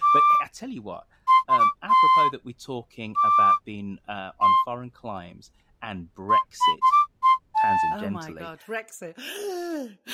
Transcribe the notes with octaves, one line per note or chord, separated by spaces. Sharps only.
D6
C6
C6
D6
C6
D6
C6
C6
B5
C6
D6
C6
A5